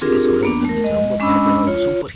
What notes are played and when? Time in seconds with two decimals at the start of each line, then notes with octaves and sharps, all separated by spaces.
0.01 C4 D4 F4 G4 G#4 A#4
0.43 A#3 B3 D4
0.65 A3 A#4
0.84 G#3 D#5
1.20 G#3 C#4 D4 D#5 B5 E6
1.67 F4 C#5